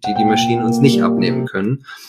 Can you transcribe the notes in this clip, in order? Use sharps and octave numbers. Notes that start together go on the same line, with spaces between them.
F#5
A#2 G5
A#2
A#3
G3
C3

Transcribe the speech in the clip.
die die Maschinen uns nicht abnehmen können.